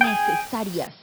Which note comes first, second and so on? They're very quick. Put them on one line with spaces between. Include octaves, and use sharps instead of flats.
G5 G#4 G#5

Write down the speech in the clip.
necesarias,